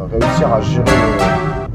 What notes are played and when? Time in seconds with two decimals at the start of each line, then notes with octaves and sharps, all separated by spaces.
0.21 C3 G3 D#4
0.86 G#2 D4 C#5 E5 C7
1.19 F#3 G4 E5